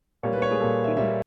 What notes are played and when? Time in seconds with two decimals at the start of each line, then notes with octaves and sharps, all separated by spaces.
0.23 A#2 G3 A#3 C#5
0.33 B4
0.42 C#5
0.51 G#4
0.60 A#2 G3 A#3 A4
0.84 E5
0.97 A#2 G3 A#3 E5